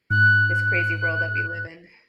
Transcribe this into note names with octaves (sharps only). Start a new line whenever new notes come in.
G#2 F#6
F#6